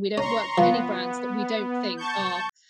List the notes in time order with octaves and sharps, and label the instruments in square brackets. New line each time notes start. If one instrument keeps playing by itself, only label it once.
[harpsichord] C#4 [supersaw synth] A#5 C6 C#6
[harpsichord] F3 [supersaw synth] B3
[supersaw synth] A5 C#6 G6